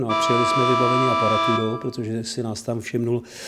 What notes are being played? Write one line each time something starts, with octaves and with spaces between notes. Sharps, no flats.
E4 D6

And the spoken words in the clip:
No a přijeli jsme vybaveni aparaturou, protože si nás tam všimnul